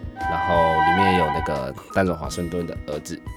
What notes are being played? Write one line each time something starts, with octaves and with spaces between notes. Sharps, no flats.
G5 B5